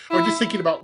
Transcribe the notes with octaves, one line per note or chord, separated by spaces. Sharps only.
E4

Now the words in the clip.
I was just thinking about.